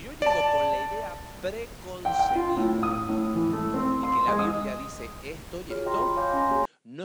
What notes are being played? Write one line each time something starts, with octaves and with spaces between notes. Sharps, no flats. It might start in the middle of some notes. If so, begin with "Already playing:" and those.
D5 A5
G5
G5
F4
A2
D#6
A2
E3
A3
C4
C6
G#3
D#6
F4 F#4 G#4 C#5 F6
D#5 G5 A#5 C6 A#6
B5
C#5 F5 G#5 C6 D6 G6
C#4 G#5 A#5 C6 A#6
A#3 F#4 G#4 C#5 A#5